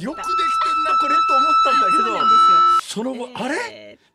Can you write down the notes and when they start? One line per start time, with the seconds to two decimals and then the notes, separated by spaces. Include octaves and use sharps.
0.15 E6
2.20 F4 E6